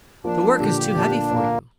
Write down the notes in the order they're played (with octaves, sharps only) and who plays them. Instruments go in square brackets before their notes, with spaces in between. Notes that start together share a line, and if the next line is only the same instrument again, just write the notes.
[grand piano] F3 A#3 [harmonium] D4
[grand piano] A#2 D3 [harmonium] G4
[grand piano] A#2 [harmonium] D4
[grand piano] A#2 [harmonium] A#3